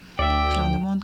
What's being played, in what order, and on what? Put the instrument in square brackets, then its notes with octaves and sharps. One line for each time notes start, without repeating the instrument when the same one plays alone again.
[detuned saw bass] D2 [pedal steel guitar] D5 E5 [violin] G5